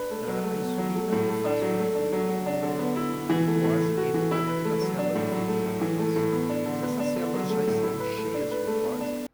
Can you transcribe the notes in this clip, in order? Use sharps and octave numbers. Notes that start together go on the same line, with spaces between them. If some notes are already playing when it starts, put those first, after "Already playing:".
Already playing: D4 B4
A3
F#3
A3
B2
F#3
A3
A2
A3
D4
F#3
A3
D4
F#3
F#3
D4
D3
B3
E4
B2
E3
A3
A2
A3
F#4
E3
E4
B4
A3
F#3
D4
A2
F#3
A3
A2
E3
A3
A2
B3
D4
D3
B3
D4
D3
F#3
A3
A2
E4
B4
A3
D4
B4
A3
B3
D4